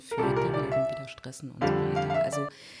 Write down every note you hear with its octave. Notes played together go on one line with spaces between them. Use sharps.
A#4
C2 A#2 G3 A4
A#4
D5
E5
F2 D3 G3 F5
F5
F5
E5
D5